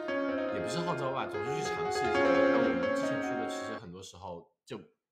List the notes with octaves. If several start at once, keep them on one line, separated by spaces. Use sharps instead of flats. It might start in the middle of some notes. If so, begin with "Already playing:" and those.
Already playing: D#4 F4
C#4
C4
D#4
F4
G#4
F4
F4
G#4
F#4
G#4
F#4
G#4
F4
C#4
C4
C#4
C4
A#3
C4
C#4
D#4
F#4